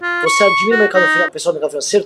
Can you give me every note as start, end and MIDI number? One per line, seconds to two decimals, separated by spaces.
0.02 0.24 65
0.26 0.66 85
0.72 0.87 66
0.95 1.25 63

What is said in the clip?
Você admira o mercado pessoal do mercado financeiro?